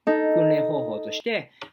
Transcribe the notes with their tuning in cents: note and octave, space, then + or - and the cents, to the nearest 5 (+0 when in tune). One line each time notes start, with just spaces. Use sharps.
D#4 +0 A4 +0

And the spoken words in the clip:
訓練方法として、